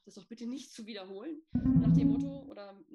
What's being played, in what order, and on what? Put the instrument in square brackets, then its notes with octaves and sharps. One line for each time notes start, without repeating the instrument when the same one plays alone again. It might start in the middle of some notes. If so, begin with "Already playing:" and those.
[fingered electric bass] B3
C4
E3
B3
C#4